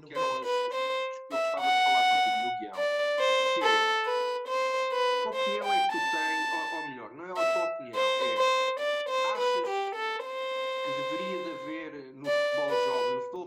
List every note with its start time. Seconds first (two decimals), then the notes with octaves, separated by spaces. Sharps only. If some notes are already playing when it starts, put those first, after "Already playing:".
0.16 C5
0.45 B4
0.74 C5
1.32 E5
1.61 F#5
2.76 D5
3.19 C5
3.62 A4
4.06 B4
4.48 C5
4.93 B4
5.35 C5
5.64 G5
5.93 A5
7.37 E5
7.95 C5
8.38 C5
8.80 D5
9.09 C5
9.38 B4
9.67 G4
9.96 A4
10.25 C5
12.26 D5
12.69 B4